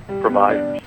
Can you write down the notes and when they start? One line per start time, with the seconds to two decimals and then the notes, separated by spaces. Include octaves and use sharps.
0.09 G3
0.29 B3
0.49 D4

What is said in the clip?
providers.